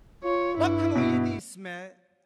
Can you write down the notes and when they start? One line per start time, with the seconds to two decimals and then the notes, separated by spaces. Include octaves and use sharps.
0.24 F4 C#5
0.58 G2 E4
0.95 G2 B2 D7